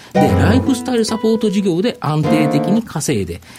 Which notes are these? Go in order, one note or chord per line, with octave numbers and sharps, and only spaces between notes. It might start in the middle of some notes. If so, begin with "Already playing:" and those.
G3 B4 D#5 F#5 G5
F#2 A2 E3 G#3 C4
B3
B4
D3 D#3 A3 A#3 C5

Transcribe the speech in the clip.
で、ライフスタイルサポート事業で安定的に稼いで、